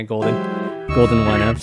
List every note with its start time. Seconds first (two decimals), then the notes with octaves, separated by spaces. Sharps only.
0.22 E3 F#3 G#3 G4 C5 E5
0.89 D2 D#5 C#6 E6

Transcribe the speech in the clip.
a golden golden one of.